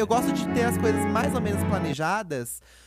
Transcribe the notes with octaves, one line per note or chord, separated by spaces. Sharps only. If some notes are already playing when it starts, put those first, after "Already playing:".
D#2 D#3 F#3 C#4 E4
F#2 E3 A3 C#4 F#4
D#3 A3 C#4 G#4
E2 D#3 F#3 A3
F#2 C#3 E3 A3 E4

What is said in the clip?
eu gosto de ter as coisas mais ou menos planejadas.